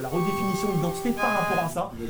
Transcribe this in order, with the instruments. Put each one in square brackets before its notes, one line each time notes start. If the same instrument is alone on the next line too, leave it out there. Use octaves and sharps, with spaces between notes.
[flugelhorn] G4 [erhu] C#6
[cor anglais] G#3 [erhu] G#5